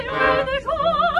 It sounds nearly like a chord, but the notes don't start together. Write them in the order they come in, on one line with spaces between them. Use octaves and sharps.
G#3 D3 D#3 C4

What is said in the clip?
媚的春